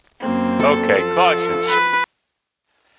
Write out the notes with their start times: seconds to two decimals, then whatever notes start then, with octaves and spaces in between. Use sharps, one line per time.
0.20 F#2 A#3 C4
0.60 A4
0.96 F3
1.69 B4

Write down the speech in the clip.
Okay, Colossians.